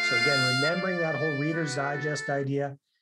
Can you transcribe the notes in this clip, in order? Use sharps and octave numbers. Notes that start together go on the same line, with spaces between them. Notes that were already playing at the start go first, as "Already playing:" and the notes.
Already playing: A3 F4 F5
D5
D5
B3 F#4 B4
A4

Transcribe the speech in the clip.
So, again, remembering that whole Reader's Digest idea,